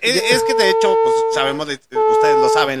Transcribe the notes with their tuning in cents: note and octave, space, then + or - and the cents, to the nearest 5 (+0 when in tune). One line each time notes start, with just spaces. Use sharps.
A4 +40
A4 -15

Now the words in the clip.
es, yo- es que de hecho, pues sabemos, de- ustedes lo saben,